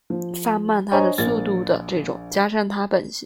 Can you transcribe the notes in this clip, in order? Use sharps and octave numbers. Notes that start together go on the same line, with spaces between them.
F3
D4 C5 C#5 D#5 G#5 A#5
A#1 A#4 A6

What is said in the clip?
放慢它的速度的这种，加上它本